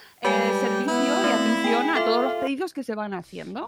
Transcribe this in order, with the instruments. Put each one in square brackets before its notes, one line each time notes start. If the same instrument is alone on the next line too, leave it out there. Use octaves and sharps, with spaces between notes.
[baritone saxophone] G3 [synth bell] G#3 B4 G#5
[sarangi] B3 [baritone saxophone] E4
[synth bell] A3 C4
[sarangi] G#4 [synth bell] G5
[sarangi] F4 [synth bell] A4 E5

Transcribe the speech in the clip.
eh, servicio y atención a todos los pedidos que se van haciendo.